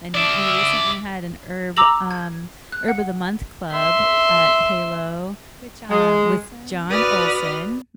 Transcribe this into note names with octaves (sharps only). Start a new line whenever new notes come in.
D5 E5
A#5 D6 E6 A#6 F7 F#7
G#6
F#6
F#5
E5 C6
G#3
F#4 B4 D5 D#6 F6